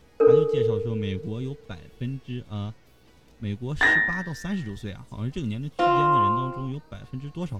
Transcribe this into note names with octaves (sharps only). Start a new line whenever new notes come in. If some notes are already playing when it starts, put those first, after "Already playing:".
D4 A4 A#4
A6 A#6
C4 F4